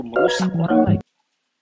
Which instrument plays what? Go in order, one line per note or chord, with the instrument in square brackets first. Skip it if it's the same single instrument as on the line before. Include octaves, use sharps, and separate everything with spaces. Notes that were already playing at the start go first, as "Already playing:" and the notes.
[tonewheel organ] F#4 B4 C#5 D#5 F5 F6
B4 A#5 G#6
F#3
E3
A#3 D#4 C#5 F#5
G#2 E3 G3